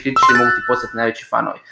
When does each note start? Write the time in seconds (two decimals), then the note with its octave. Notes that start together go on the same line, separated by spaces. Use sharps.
0.16 E6
0.23 C6
0.29 F#6
0.35 A6